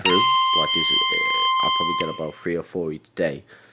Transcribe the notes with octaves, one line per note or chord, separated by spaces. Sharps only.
A#5 C6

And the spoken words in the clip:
through. Like, is uh, I'll probably get about three or four each day.